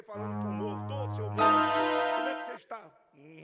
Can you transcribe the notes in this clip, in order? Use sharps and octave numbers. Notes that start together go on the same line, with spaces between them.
G#2
D#4 F4 B4 E5 A5 D#6 F6 G6